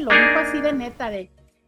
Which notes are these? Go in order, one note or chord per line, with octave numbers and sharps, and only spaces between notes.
A#3 D4 D#4 G#4 A#4